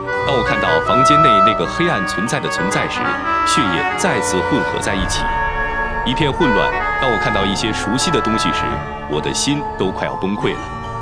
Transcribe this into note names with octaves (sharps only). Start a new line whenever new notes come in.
B4
C#5
C#5
B4
E5
C#5
C#5
B4
G#4
B3
C#4
E4
C#4
F#4
G#4
B4
C#5
B4
F#4
G#4
C#4
E4